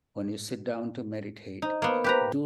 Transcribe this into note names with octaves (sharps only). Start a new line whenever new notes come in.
D#4
A#3 B3
G4 B4 A#5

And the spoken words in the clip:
when you sit down to meditate, do